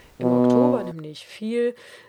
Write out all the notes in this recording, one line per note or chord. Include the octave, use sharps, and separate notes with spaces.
B2